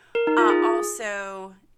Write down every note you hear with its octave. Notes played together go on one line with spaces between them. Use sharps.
A#4
D#4
F4
G#4